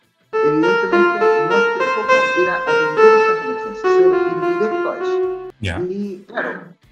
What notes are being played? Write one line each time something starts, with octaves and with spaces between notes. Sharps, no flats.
A4
A#4
F4
A4
A#4
C5
C5
A#4
A4
F#4
F4
F4
F4
F#4